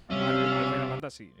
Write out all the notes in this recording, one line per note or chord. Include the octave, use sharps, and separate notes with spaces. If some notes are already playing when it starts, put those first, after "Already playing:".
C3 F#3 G3 C#4 F4 D5 E5